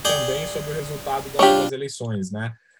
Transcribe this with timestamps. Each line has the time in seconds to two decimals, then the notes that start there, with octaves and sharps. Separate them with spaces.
0.05 G#4 D5 G5
1.39 G3 D4 F4 G4 C#5